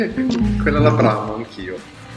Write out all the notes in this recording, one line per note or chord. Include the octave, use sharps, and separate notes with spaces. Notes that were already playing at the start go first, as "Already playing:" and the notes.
C4
A#3
A#1 G#3
A#2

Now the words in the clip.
Quella la bramo anch'io.